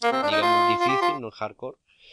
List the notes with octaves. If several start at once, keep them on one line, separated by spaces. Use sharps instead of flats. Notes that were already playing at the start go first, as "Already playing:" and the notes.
A#3
C4
D4
D#4
F4
F4
G4
F4